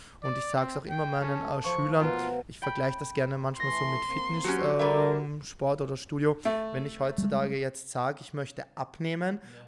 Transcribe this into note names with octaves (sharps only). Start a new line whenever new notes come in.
D5
C4
G5
C#4 A4
F3 C#6
B2 F4 A#4
G5 B5
E3 A3 C6 A#6
A#3 C4
F#3 C#4 F#4 G4
D3 G3 A#4 E5
A3
G3 G#3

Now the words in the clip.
Und ich sage es auch immer meinen äh, Schülern, ich vergleiche das gerne manchmal so mit Fitnesssport ähm, oder Studio. Wenn ich heutzutage jetzt sage, ich möchte abnehmen ja.